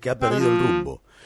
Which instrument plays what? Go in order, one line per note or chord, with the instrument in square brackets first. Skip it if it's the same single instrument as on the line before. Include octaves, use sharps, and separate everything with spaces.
[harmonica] C4
G#3
F3